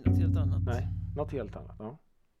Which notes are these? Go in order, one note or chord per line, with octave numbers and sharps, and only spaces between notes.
A1 F#2 B3 C#4